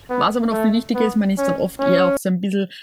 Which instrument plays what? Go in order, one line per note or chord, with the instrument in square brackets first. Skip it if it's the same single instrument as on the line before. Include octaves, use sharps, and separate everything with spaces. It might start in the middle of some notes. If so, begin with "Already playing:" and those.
[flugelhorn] B3
A3
B3
C#4
C#4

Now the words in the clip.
Was aber noch viel wichtiger ist, man ist dann oft eher auch so ein bisschen